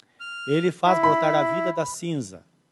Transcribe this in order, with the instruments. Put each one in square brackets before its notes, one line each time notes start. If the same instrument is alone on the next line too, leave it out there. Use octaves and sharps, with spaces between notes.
[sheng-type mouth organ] F6
E4
[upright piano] B5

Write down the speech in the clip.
Ele faz brotar a vida da cinza,